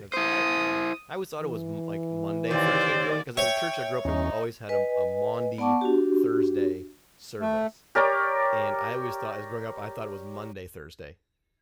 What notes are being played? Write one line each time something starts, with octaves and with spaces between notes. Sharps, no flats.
E4 C5 D#6
E3
D#2 C5 D5
C#5 E5 G5
E2 C#4 D#4
B4 D#5 G#5
B3 D5 F#5 A5 C#6 D6
D4 F#4 G4
A3
G4 A#4 C#5 D5